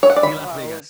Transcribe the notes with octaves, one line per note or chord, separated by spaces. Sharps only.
C#5
F#5
D5
B5